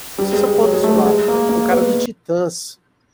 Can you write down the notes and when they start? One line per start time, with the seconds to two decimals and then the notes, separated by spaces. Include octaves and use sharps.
0.18 G3
0.33 G#3
0.47 G#3
0.63 F#3
0.74 G#3
0.84 A3
0.95 G3
1.06 G#3
1.28 A#3
1.49 A#3
1.71 B3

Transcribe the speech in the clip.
Eu não sei se eu conto isso lá, com o cara do Titãs.